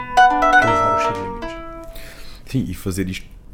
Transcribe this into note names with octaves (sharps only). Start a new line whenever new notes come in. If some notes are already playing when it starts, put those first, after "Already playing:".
Already playing: B3
F#5
D4
E5
F#5
E5
A#3
A#3
E4